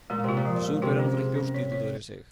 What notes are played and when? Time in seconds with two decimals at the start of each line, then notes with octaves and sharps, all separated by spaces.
0.10 A#2 G#3
0.24 C3 F4
0.37 A#2
0.45 F3
0.64 G#3
0.82 C3 F4
0.99 C#4
1.17 G#4
1.35 C#4
1.54 C#5
1.72 C#5